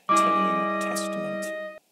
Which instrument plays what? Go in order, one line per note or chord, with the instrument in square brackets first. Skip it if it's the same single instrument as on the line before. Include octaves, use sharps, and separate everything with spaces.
[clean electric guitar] G3 E4 G#4 [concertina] D#5 [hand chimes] D6